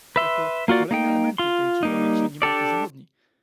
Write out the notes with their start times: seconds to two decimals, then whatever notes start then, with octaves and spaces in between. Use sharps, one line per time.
0.16 B4 E5 C6
0.68 A#3 F4 F#4 D5
0.91 A#3 D#4 G5
1.38 F4 C6
1.83 G3 A#3 D#4
2.42 D4 G4 A4 D5